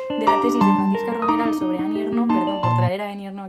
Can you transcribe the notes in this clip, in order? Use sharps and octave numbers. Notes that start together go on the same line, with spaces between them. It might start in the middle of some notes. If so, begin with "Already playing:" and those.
Already playing: C5
D4
G4 A#5 D6
D4
G3 A5 C6
G3
A#4
A#4
D#6
D#4 A#5 D6
D#4
D#4
D#4
G4
A#3
D#4 A5 C6
D5
A#2 A5 C6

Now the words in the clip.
De la tesis de Francisca Romeral sobre Annie Ernaux, perdón por traer a Annie Ernaux